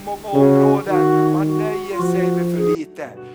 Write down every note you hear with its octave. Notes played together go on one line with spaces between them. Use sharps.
C#3 F#4
D#3 F#4
F#4
F4
F3 F#4
G#4